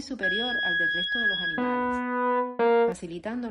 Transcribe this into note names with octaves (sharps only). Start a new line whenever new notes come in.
G#6
B3
A#3